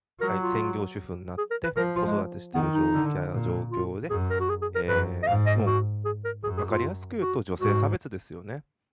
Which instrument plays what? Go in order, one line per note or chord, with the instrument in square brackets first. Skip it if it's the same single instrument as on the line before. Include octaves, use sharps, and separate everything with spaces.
[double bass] F#3 [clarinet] A#4
[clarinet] F4
G#4
A#4
B4
[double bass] F3 [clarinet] A#4
[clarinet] F4
G#3
[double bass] D#3 [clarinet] B3
[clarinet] D#4
[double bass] D3
A#2
[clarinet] F4
[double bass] F#2 [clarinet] G#4
[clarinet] A#4
F#4
G#4
G#4
A#4
[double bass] F#2 [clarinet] B4
[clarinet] D#5
[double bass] G#2 [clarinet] F5
[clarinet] D#5
F#4
G#4
A#4
[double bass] F#2 [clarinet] G#4
[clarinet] G#4
F4
F#4
[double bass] G#2 [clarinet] F#4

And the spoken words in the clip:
専業主婦になって、子育てしてる状況で、えー、もう、わかりやすく言うと女性差別ですよね。